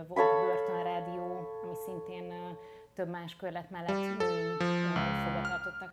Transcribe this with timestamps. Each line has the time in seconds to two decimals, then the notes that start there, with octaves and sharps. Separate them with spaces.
0.16 A4 C#5 F5 B5
3.88 G3
4.20 A4
4.60 F3
4.96 C#2
5.45 F6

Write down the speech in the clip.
volt a Börtönrádió, ami szintén több más körlet mellett női fogvatartottak